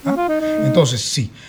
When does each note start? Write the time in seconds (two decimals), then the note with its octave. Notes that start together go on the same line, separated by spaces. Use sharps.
0.05 C#4
0.17 F4
0.29 D#4
0.41 D#4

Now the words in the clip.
¿ah? Entonces, sí,